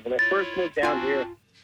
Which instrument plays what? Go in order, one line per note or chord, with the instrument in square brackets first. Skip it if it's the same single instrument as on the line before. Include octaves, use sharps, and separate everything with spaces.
[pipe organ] E4 F4 C#5 [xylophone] A6
[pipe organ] C4 D4 F#4 [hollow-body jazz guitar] F4 G#5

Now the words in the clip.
When I first moved down here